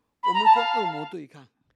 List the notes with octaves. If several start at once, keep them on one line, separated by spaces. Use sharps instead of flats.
B5
A#5
A5
F5